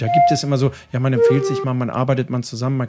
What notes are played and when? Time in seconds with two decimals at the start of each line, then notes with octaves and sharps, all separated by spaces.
0.06 F5
1.15 A#4
1.28 G4
1.40 G4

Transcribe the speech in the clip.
Da gibt es immer so, ja, man empfiehlt sich mal, man arbeitet man zusammen, man